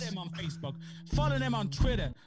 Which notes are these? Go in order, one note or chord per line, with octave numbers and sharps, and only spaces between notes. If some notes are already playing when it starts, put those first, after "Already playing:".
Already playing: E3
C#3
B2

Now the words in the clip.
Follow them on Facebook. Follow them on Twitter.